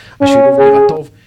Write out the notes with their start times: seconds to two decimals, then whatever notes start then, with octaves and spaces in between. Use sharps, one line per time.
0.21 C#4
0.58 G#4